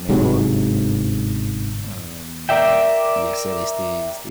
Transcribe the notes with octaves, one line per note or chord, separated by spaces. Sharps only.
G1 G#2 C3 F#3
A#4 D5 E5 G5